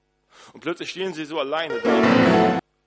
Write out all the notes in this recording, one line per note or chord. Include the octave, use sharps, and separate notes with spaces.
A#4
A#3 C#4 E4 F#4 A4
A#1 F#2 B2 D3 C4 B4
F3 F#3 A3 B3 E4
A4 F#5
F4